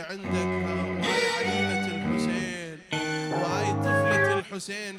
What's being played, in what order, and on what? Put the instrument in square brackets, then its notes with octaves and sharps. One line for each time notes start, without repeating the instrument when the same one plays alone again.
[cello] F#2
A#4 B4
G2 F#5
D#2
[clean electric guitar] D#3 [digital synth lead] A5 [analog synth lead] F#6
[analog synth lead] C#3
[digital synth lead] G#2
[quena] C#5
[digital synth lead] G#2 [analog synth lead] G4